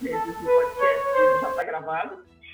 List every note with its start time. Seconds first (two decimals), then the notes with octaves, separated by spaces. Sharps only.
0.13 A4
0.47 B4
0.80 C#5
1.13 C5